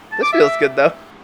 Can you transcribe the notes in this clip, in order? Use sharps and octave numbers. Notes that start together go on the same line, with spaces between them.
A5
D6
E5